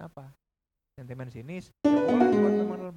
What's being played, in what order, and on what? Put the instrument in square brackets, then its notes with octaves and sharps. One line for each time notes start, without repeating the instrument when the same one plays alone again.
[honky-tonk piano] D4
B4
B3
F#4
G#3